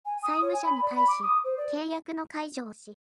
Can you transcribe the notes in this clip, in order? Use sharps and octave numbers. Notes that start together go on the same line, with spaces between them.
G#5
D#6
C#5
G#5
B5
D5
B5
D6
D#6
C5
D5